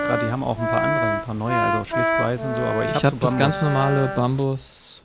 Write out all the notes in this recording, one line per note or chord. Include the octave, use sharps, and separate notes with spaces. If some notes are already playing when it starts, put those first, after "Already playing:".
Already playing: D4
E4
F4
E4
A3
G3